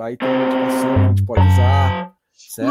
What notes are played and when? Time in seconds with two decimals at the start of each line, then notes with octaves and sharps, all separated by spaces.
0.22 B2 C4
0.96 G2
1.37 F#2 F#3 A5